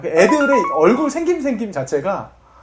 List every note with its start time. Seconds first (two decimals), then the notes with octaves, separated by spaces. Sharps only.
0.17 E5
0.29 B5
0.41 F6
0.52 B5
0.64 C#6